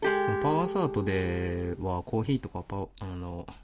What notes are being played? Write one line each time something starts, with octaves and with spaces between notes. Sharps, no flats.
G#3 G4 A4